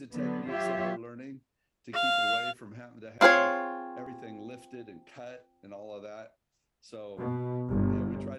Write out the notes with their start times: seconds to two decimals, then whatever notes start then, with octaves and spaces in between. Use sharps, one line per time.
0.13 D3 F#3 B3
0.48 F#3 F4 G4 C#5 E5
1.95 F5
3.21 C4 F4 G#4 C5 C#5
7.17 B2
7.69 G1